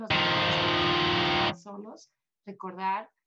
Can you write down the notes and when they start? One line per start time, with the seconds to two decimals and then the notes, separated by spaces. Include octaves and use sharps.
0.11 D#3 F3